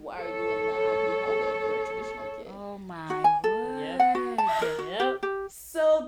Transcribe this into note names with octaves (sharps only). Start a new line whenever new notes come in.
A4 C#5
F#4
G#5
A4
F#5
F#4
A5
A#4
F#4
G4
G4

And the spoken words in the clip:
"Why are you in the IB hallway if you're a traditional kid?" Oh my word. Yep. So